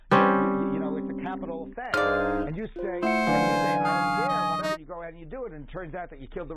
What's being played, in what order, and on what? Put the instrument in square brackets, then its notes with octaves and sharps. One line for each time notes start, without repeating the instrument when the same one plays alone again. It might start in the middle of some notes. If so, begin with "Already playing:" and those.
[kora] G3 C4 C#4
[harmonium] G2 D#4 [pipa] D3 D5 [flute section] G#4 C5 F5 [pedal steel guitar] F6
[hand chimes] F4 C5
[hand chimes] A3 F#5 C#7 [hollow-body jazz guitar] E4 [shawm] C5
[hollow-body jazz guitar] F#2 D3 E3 [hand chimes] B4 D5 F5 [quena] G#5
[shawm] F5 [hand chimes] C#6 D#6
[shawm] D#5
[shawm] D#4 [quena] D#5